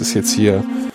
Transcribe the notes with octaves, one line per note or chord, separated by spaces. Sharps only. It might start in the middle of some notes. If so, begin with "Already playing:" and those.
Already playing: A#3
C4
A#3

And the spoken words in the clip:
ist jetzt hier